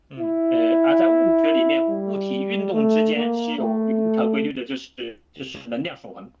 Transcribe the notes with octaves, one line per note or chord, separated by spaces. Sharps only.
E4
G3
A3
A#3
A3